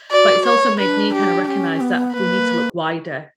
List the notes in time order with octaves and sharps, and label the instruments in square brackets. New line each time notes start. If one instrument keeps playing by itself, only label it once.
[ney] F#4 [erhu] D5
[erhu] C#5
[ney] D4 [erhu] B4
[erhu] G4
[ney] C#4 [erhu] G4
[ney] B3
[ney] B3 [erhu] B4
[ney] A#3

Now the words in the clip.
But it's also made me kind of recognize that we need to look wider.